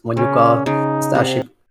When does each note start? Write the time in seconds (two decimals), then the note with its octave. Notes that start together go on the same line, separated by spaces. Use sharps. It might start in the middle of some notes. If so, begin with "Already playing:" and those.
0.17 C#3 C#4
0.66 C#3 D#4
1.15 C3